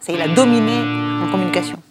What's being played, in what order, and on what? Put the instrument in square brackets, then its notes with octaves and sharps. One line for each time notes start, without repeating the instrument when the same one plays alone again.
[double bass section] A#2 [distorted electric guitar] D3